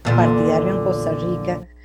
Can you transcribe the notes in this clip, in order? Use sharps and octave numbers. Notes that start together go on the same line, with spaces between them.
E2 A#2 D3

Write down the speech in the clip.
partidario en Costa Rica,